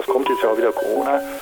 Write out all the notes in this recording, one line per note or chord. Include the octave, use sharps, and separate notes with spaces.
G4
B5
C#5
C#5
C#5
C#4
C#5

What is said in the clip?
es kommt jetzt ja auch wieder Corona.